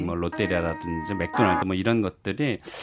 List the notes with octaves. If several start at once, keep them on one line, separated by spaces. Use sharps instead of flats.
D#4
B3 C#4 D4 C#5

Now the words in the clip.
뭐 롯데리아라든지 맥도날드 뭐 이런 것들이